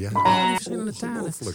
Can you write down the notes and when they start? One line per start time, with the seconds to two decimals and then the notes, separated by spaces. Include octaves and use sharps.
0.15 B5
0.25 F#3 A#5